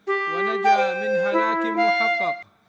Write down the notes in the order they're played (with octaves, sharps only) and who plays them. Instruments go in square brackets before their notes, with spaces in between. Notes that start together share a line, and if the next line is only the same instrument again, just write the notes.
[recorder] G4
G5
C5
E4
F5